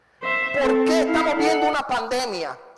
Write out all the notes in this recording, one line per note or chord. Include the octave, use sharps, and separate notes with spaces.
C5 E5
C4 A4
E4 F5
A4 F#5